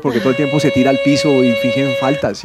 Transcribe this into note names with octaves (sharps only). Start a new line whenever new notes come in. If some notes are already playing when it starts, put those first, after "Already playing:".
C#5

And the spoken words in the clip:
porque todo el tiempo se tira al piso y fingen faltas.